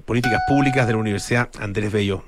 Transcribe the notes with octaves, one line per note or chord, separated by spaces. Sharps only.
F#5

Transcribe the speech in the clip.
Políticas Públicas de la Universidad Andrés Bello.